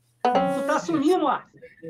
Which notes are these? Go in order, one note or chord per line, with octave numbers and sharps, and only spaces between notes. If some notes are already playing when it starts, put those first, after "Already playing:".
B3
C4 C#4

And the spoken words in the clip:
Tu está sumindo, Arte.